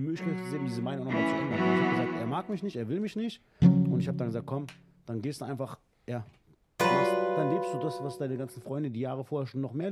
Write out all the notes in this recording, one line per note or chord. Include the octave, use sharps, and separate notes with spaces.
F#3
E3 A3 C#4
E3 F#3 B3 F#4
C#3 F3 F#3 C#4
F#3 G3 F4 B4